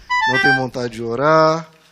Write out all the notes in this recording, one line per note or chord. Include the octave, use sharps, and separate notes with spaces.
B5
A5
G4
G5